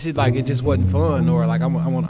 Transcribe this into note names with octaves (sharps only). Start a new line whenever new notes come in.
A2
B2
F#2
E3